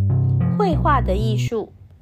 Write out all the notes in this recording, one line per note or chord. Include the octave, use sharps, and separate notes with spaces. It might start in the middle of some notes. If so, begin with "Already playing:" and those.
Already playing: G2
C3
F3
B1
B2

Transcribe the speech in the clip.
绘画的艺术